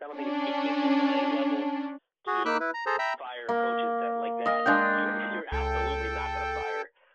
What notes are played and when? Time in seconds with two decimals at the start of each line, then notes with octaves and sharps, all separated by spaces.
0.16 C#4 D4
2.27 F#4 G#4
2.46 A#3 D#4 B5 D6 E6 F#6
2.60 E4 B4
2.74 A#5
2.86 G#4 A4 C5 A#5
2.99 E5 G5 A#5 B5 E6
3.49 A#3
4.46 D#5 F5
4.66 G#3 D4 F5 G5
5.52 C#2 A4 G5